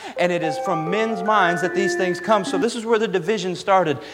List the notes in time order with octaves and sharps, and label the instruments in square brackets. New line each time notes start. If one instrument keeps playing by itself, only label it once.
[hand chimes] C5
G5
D6
A4
F5
F#6
A6
F4
A6
G#6
C#4